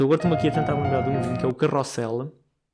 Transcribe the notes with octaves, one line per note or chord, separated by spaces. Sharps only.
D#5
A#1 F5
G#2
F3 F#5
A#1
A#1 F5
G#2
F3 D#5